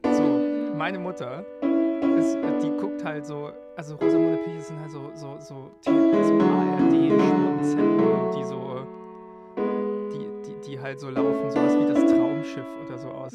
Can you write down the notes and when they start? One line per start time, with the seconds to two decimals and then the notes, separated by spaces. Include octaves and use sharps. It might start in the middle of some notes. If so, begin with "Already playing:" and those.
0.04 B3 D4
1.62 C#4 E4
2.02 C#4 E4
2.43 B3 D4
4.01 E4 G#4
5.86 C#4 E4
6.13 E3 G#3
6.40 D3 F#3
6.79 C#3 E3
7.10 G#3
7.19 D3 F#3
7.39 D3
7.58 D3
7.78 E3 G#3
7.98 F#3 A3
9.57 G#3 B3
11.16 A3 C#4
11.56 B3 D4
11.95 C#4 E4